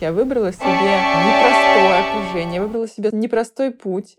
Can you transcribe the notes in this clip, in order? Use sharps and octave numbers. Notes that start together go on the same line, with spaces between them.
C#4 G4 D5 E5 A5 C#6